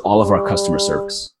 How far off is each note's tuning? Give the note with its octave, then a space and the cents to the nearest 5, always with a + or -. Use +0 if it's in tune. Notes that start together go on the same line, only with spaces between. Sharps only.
G3 +20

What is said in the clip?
all of our customer service.